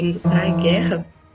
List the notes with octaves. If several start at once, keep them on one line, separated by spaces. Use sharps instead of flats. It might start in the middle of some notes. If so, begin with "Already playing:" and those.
F2 E3 F3 C5